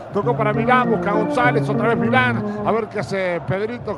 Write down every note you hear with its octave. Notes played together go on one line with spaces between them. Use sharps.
C#3
A#3
F3
D4
C#3
A#3
A#2
G#3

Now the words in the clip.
Tocó para Milán. Busca González. Otra vez Milán. A ver qué hace Pedrito.